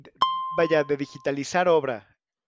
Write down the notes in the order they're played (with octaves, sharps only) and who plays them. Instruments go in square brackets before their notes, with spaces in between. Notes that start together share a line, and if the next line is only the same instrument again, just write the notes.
[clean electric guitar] C6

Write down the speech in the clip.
vaya, de digitalizar obra